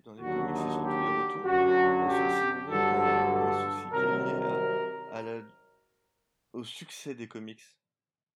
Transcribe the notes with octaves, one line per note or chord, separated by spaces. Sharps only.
D#2 D3 F#3 F#4
D#4
G4
F#2 D3 F#3 F#4
G4
G2 D3 F#3 A4
A4
A4
C2 C3 D#3 F#3 A#4
A#4